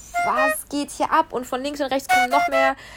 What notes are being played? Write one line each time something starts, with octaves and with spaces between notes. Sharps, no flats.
F5
D#5
F#5
F5
E5